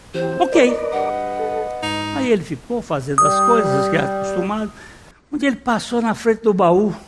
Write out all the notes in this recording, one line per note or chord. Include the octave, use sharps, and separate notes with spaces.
C3 E3 F#3 C4 G4 C5
D2 A#4 B4 D5 D#5
G2 F#5
A4
G#2 D#4
G3 D#6